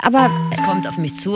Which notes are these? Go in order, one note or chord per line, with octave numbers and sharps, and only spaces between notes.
E3 B5
C#4 A5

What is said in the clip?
aber Es kommt auf mich zu,